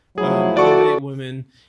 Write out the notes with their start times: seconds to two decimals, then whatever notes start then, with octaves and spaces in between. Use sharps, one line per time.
0.18 F3 F#3 A3 E4 G#4
0.57 F#4 A4 D5 C#6